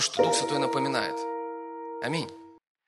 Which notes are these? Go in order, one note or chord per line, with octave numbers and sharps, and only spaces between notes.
E4 A#4 F5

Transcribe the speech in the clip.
что Дух Святой напоминает. Аминь.